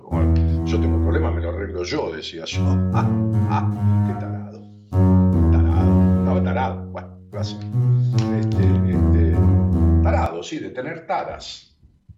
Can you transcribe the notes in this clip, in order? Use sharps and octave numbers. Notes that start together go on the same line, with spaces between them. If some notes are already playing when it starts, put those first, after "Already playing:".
E2
E2
F#2
A2
G#2
G#2
F#2
E2
F#2
G#2
B2
A2
F#2
E2
F#2
E2